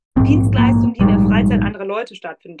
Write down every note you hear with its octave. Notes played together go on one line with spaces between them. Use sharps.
A#1 G#2 C4
A#3
A#1 G#2 G3